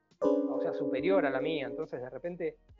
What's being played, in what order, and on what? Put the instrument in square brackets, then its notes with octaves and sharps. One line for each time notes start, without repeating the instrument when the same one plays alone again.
[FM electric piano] C#4 D4 G#4 B4 C5 D5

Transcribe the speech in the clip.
o sea, superior a la mía. Entonces, de repente,